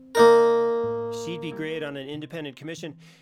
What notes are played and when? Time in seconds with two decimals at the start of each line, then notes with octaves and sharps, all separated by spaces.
0.15 A#3 D#4 A#4